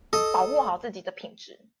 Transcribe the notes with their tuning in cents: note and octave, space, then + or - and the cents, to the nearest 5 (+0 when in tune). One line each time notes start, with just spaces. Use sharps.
A4 -10 D#5 +0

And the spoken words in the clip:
保护好自己的品质。